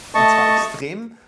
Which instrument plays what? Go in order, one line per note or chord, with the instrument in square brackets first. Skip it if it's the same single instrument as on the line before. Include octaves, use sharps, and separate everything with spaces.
[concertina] A3 D#5 A5 C#6